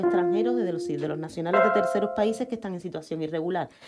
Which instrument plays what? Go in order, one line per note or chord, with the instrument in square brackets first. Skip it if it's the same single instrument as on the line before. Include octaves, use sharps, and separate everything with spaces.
[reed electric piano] F4
C5 E5 F5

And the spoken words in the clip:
extranjeros, de los, de los nacionales de terceros países que están en situación irregular.